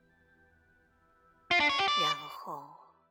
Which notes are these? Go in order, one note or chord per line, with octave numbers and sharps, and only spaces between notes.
F4
D4
C#5
G4
D5